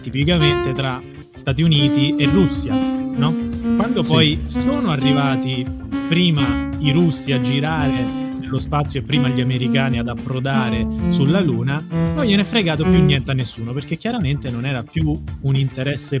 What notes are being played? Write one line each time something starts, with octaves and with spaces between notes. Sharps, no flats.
F4
D4
C#4
C4
A#3
A#3
B3
C4
C#4
C#4
C4
B3
C4
B3
A#3
A3
F3
E3
F#3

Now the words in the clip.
tipicamente tra Stati Uniti e Russia, no? Quando poi sì. sono arrivati prima i russi a girare nello spazio e prima gli americani ad approdare sulla Luna, non gliene è fregato più niente a nessuno, perché chiaramente non era più un interesse